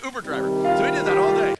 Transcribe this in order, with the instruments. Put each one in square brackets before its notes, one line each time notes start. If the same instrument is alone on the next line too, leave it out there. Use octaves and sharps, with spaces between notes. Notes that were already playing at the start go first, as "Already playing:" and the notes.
[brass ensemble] C2 C3 D#3 G3
[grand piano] F4 F5
G4 G5
F4 F5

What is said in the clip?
Uber driver. So we did that all day.